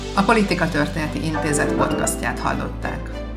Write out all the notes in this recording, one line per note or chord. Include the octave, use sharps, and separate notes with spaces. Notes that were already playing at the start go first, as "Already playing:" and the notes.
D5 F#5 A5 D6 G6 A6
D3 A3 D4 G4
E3 G3 A3 C4 E4
D2 D#5 E6
D#3 G3 A3 F7
E5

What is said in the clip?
A Politika Történeti Intézet podcastját hallották.